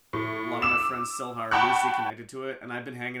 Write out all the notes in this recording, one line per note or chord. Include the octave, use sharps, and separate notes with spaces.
A2
D6 E6 E7
F#5 G5 A5 B5 C#6 F#6